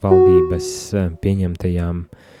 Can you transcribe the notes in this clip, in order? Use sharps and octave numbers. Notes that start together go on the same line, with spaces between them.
F#4